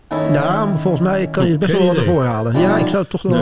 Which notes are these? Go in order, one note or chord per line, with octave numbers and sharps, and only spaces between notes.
D#3 A#3 C#4 E4 A4
A#4 C5
B1 E3 F3 G3 F4 A5